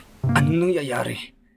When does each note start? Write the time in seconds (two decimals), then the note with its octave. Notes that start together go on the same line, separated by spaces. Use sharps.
0.23 C3
0.26 G2
0.29 A#3